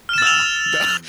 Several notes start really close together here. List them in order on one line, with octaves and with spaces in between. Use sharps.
F6 E7 A6 E6 F7